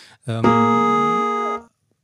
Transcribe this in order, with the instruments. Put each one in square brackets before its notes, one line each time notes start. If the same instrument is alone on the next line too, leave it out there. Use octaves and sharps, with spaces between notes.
[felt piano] A#3 [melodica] G#4